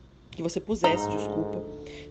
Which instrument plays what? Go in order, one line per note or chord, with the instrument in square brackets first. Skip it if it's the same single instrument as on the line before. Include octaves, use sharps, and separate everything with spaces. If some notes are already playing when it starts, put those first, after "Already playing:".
[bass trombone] G#2 [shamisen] D#4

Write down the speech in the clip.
que você pusesse, desculpa.